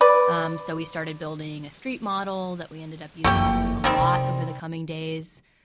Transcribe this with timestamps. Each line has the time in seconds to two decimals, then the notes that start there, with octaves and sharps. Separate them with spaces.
0.01 B4 D5
3.24 F#1 F2 A3 G4 G5
3.84 D3 D#3 G3 C4
3.98 C3